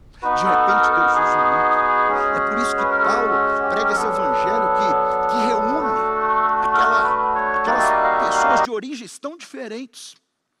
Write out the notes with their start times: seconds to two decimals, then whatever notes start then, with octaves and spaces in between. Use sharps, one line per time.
0.22 B3 D#4 F#4 B4
0.45 A4
0.68 A#4
0.81 A4
0.92 A#4
1.16 G#4
2.08 G#3 C#4 F#4
2.77 B4
2.90 A#4
3.02 A4
3.32 F#4
3.63 G4
3.83 A#4
3.94 F#3 B3 D4 A4
5.80 A3 D4 F#4
6.74 A#4
7.03 B4
7.35 C#5
7.66 G3 A#3 D#4 F#4 D5
7.79 E5
7.90 D#5
8.04 F5
8.13 E5
8.35 F5
8.50 D#5